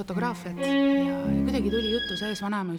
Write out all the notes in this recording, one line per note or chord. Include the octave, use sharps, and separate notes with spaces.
F3
C#4
C#2
G#6